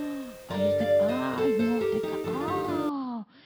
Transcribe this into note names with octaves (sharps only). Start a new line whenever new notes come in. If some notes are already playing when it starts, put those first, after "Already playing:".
Already playing: C5 D#5
G2 D3 G3 A#4 D5
D5 F5
C5 D#5
A#4
A4 C5
A4 C5
G4 A#4
D#4 G4
D#2 D3 F3 A4
G4
F4
D#4 G4
G4
D4 F4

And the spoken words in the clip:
Ay, este, ay, no, este, ah,